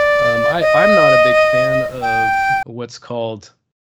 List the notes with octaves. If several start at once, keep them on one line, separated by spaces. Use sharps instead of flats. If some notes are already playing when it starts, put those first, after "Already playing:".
Already playing: D5
D#5
G5